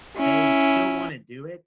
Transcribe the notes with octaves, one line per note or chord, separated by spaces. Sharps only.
C#4 E4